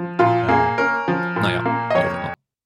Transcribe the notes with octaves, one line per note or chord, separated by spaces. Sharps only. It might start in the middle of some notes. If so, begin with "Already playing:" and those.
Already playing: F3
A#2 F4
A#3 G#4
C#4 A#4
F3
A#2
A#3
D#5
F2 C#5